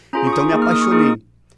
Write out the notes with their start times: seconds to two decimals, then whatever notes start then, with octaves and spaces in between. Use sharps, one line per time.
0.13 C#4 F4 G#4 A#5
0.27 C#6
0.33 D#6
0.53 A#3 D#4 G#4
0.62 F6
0.72 D#6
0.82 C#6
0.91 A#3 D#4 G#4